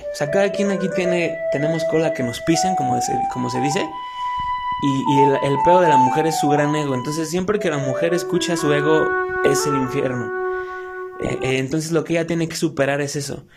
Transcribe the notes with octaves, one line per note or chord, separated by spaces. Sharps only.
D5
E5
D5
C5
B4
D5
E5
F#5
G5
B5
G5
B5
B5
A5
B5
A5
A5
G5
F#5
B5
E5
D5
F#4
E4
F#4
A4
F#4
F#4
G4